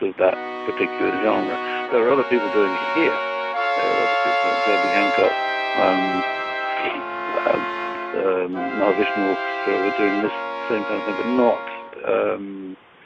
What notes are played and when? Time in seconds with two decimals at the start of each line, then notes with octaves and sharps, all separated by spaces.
0.20 B3 D#4 F#4
1.87 A#3 C#4 F#4 A#4 C#5
3.54 F4 A4 C#5 F5
5.21 D#4 G4 C5 E5 G5
6.88 A3 C#4 F4
8.54 E4 G4 C5 F5
10.21 A#3 C#4 F4 A#4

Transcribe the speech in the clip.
of that particular genre. There are other people doing it here. There are other people doing it. Herbie Hancock, um, uh, um, Mahavishnu Orchestra were doing this same kind of thing, but not um,